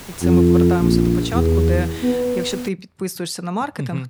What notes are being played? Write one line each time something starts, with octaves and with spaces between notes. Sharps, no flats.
F2
A#1
E2
B3